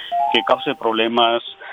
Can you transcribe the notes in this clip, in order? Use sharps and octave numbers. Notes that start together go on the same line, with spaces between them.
F5
G#5
A5
G5